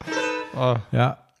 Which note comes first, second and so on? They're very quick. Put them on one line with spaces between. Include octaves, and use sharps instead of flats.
D#4 A4 B4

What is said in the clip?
Ah, Ja,